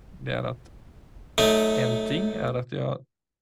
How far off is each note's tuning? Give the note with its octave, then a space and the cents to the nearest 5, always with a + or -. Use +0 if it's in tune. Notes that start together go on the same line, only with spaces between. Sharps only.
F#3 +0 A3 -10 D#4 +15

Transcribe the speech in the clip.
Det er at en ting er at jeg